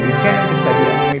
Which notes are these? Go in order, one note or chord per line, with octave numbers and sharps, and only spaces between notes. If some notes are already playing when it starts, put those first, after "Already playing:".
Already playing: D3 C4 G4
G4
A4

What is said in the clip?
vigente, estaría muy